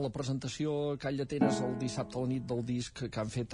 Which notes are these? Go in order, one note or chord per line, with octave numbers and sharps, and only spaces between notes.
G#3 A3 E4 F#5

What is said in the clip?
La presentació a Call d'Atenes el dissabte a la nit del disc que han fet